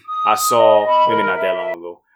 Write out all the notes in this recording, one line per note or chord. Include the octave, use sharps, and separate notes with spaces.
D#6
D#5
B5
A#4
E5
E5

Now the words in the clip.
I saw maybe not that long ago,